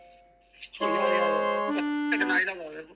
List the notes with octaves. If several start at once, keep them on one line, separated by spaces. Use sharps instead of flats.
G#3 C#5 C6
C5
D4
B3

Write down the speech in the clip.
ဟိုရရရတယ်တနင်္လာလောက်ပါပဲ